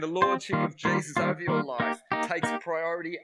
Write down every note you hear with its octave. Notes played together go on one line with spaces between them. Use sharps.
C4 F4 C5
D#3 G3 A#3 F4
D#3 G3 A#3 F4
D#3 G3 A#3 F4
D#3 G3 A#3 F4
A#3 D#4 G4
A#3 D#4 G4
A#3 D#4 G4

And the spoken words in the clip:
the lordship of Jesus over your life takes priority